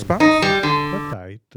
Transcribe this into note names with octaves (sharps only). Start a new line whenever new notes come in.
D#4
G3
D3